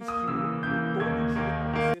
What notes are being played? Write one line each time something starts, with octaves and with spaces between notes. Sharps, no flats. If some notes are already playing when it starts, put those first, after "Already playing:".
Already playing: A#3
D#6
C#3 E3 A#3 E6
C#3 E3 A#3 G6
D#2 D#3 A#3 G#6
D#2 D#3 A#3
D#3 A#3